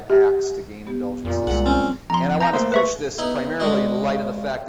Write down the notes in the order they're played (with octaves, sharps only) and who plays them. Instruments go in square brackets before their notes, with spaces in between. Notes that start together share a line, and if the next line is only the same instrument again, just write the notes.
[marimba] G4
B3 G4
[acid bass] F2 [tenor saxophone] A#2
[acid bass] C2 [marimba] G#3 G#4 [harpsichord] F#5
[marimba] F#3 [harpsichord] C4 C#4
[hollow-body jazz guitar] F2 [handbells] A#5 C6
[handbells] A#5 G6 A#6
[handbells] A3 [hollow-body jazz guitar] A#3 C5
[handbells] B4 E5 C#6
[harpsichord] B3 D#4 E4
G#3 D4 F#4 D#5